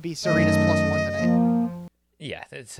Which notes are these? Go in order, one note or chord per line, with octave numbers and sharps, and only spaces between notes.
F#2 D#3 A3 D#5
F3 A#3